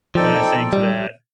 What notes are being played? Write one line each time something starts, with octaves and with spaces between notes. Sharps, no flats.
F3 C4 D#4 A4 D5 G5
G3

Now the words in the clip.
But I think that